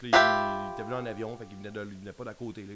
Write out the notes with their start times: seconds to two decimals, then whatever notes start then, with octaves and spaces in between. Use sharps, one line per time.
0.13 F4 G4 B4 E5 G5